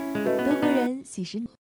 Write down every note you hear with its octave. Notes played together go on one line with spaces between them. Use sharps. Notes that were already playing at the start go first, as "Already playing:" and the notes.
Already playing: C#4 E4
G#3
A3 F#4 B4 D#5
B3
C#4
B3 D#4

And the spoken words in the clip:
德国人喜食